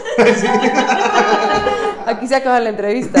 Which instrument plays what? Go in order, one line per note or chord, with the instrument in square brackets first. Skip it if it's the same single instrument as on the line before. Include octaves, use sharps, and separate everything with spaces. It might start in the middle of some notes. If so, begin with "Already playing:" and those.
[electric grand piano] F#5 G5 B5
[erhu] G#4 [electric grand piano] G#5 D#6